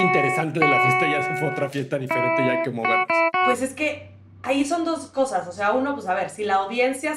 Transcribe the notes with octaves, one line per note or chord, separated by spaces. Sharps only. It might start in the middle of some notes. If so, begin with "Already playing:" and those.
Already playing: F#4
F#4
E4
F#4
E4
F#4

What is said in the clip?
interesante de la fiesta ya se fue a otra fiesta diferente y hay que movernos. Pues es que ahí son dos cosas. O sea, uno, pues a ver, si la audiencia